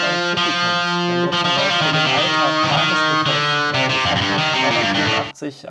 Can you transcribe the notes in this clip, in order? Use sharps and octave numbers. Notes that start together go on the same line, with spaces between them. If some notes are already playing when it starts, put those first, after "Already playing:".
Already playing: F3
F3
F3
F3
G3
F3
D#3
D#3
C3
D#3
C3
D3
D#3
D3
C3
C3
F2
F2
G2
D#3
C3
A#2
G2
G2
A2